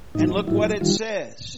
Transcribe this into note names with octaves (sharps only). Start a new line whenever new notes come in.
A2 F#3 D#4
A2 F#3 E4
D#3 G3 F4